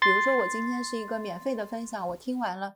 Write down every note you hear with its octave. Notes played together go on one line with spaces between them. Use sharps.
C6 A6 C7